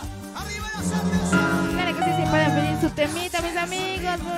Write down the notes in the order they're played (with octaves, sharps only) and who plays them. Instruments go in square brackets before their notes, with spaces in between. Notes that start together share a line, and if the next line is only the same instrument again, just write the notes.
[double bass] F2 F#3
[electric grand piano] C#3 E4 F6
[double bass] A2 D#3 [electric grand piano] F#5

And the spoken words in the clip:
Claro que sí, se pueden pedir su temita, mis amigos.